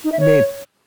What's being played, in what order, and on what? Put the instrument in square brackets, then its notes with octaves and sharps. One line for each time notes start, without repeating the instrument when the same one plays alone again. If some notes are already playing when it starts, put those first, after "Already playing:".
[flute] D#4
E5
C#5